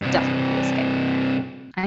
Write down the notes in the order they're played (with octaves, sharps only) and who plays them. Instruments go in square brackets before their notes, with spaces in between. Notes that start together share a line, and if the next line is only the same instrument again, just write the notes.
[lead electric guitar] G2 C3